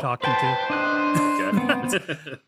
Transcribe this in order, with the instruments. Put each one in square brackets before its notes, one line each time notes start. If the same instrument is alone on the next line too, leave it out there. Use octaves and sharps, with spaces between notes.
[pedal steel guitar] B4 G5 A5 [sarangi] C5
[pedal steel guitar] D4 D#5 F#6
B3 C4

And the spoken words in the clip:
talking to. Okay.